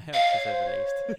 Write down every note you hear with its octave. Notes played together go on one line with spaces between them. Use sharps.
D#5 F5
C#5
C5
C#5